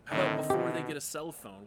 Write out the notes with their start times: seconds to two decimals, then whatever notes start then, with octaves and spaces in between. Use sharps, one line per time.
0.11 A2 D3 D#3 C4 D#5
0.50 B2 G4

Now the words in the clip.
How about before they get a cell phone?